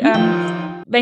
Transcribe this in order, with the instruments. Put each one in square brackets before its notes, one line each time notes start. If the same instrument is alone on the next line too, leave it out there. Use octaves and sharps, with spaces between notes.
[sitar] D#2 A#2 E3 [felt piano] F3 [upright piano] F4 [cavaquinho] G5